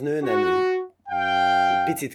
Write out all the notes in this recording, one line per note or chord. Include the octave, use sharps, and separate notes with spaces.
F#4
F#2 F5 G5